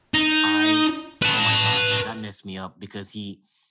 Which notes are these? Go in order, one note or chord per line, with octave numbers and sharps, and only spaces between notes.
D#4
B4 A5